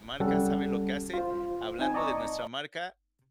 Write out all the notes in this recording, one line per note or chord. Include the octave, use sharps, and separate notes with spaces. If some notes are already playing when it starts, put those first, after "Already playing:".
C2 G3 C#4 A4 F#5
F4 C5
C4 D#4 G#5
D5 D#5 A5 A#5 C#6